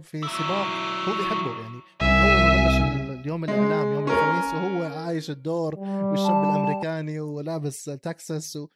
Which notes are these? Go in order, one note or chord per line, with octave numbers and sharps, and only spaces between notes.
F#3 E4
C2 E5 G#5
G#3
C#4 A#4
G3
A5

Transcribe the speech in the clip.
في سباق هو بيحبه. يعني من أول ما بلش اليوم الإعلام يوم الخميس وهو عايش الدور والشاب الأمريكاني ولابس تكساس و...